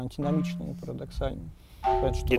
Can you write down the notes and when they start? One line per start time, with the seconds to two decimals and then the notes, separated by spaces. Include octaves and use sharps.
0.22 F3 C6
1.83 F#4 E5 G5 A5